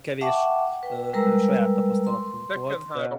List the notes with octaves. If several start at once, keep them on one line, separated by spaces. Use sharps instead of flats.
E5 F#5 G5 A5 C#6 D6
B4 G5
G3 G#3 A#4 B4 A#5 E6
C6